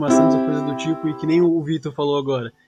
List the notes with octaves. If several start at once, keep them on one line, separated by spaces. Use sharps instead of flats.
C4 E4 G4